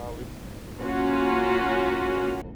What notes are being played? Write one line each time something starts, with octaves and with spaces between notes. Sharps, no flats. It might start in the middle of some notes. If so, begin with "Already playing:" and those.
A#3 C#4 F4 F#4